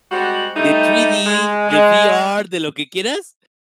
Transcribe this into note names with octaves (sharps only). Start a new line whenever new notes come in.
G3 G#3 C4 F#4
G3 A3 D#4
G#3
G#3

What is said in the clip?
de 3D, de VR, de lo que quieras,